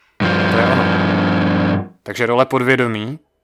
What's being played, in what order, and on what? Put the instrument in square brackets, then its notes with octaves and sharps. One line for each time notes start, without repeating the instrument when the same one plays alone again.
[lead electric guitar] G2 F3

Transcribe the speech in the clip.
To je ono. Takže role podvědomí